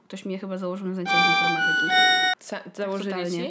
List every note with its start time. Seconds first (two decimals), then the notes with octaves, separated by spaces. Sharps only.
1.08 G5 D6
1.59 F#6
1.89 F#5 A#6